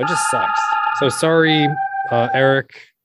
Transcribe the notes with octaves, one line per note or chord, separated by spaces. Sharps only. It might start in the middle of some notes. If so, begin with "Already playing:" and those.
G#5 A5 D#6 F6
G5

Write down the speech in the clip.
It just sucks. So sorry, uh, Eric,